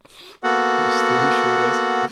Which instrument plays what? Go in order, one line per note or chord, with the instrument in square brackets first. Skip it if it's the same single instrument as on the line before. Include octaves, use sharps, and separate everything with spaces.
[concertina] A#3 B3 F#4 A4 F#5